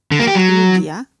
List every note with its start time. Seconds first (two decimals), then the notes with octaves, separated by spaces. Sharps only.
0.12 D3
0.19 A#3
0.27 G4
0.35 F#3